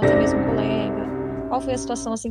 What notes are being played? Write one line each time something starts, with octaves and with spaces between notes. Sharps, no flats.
C2 F#2 C4 D#4 G4 A4 D5 A#6